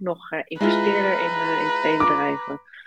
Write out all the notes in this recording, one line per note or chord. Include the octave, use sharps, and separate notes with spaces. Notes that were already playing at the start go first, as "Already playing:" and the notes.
G#3 E4 F4 B4 A#5
D6